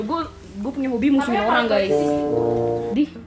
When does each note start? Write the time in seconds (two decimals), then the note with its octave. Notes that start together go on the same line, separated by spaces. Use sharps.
1.89 D3
2.31 A#2